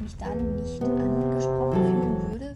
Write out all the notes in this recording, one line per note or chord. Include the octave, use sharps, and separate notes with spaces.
E2
C3 B3
E3 F#3 A4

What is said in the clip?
mich dann nicht angesprochen fühlen würde,